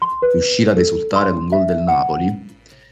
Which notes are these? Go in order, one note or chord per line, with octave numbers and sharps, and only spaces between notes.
C6
B4
A4
C6
E5
F#5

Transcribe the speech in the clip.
riuscire ad esultare ad un gol del Napoli